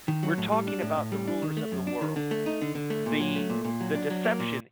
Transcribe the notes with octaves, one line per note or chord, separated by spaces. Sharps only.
D#3
F#3
A2
G3
D4
A2
A2
G3
D4
D#3
A3
F#2
D4
D#3
D3
A3
D#4
D3
D3
A3
A#2
F#3
A3
A#2
A#2
F#3
D4
F#3
A#3
A#2